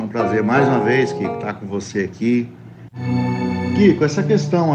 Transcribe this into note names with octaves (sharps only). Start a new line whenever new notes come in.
A#2 A#3 D5
C#3 F3 B3 G#4
A#3
F#2 B2 B3 A5 C#7
D3